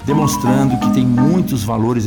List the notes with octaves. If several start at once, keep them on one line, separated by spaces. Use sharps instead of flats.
G#3 B3 D4 B5
C#6
B5
G#3 B3 D4 G#5
G#5
F#5
G#3 B3 D4
G#3 B3 D4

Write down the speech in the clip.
Demonstrando que tem muitos valores